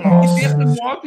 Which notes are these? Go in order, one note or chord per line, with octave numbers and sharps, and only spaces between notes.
G3
F3
D3